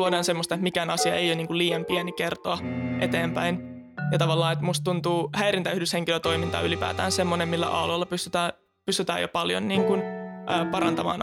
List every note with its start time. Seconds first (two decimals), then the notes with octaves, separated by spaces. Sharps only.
0.06 F4 A5
0.53 D#4
0.74 G#5
0.97 A4 B4 C5 F#5 E6
1.71 G#4 A#4 C#5 G#5
1.89 E4 F#4 A5
2.55 F2 B2
3.98 D3 F#3
6.23 F#2 G4 D#6
9.75 F#3 A4 E5
10.50 F3 E4
10.84 B3 D#4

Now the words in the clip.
luodaan semmoista, että mikään asia ei ole niin kuin liian pieni kertoa eteenpäin. Ja tavallaan, että musta tuntuu häirintäyhdyshenkilötoiminta ylipäätään semmoinen, millä aalloilla pystytään, pystytään jo paljon niin kuin, parantamaan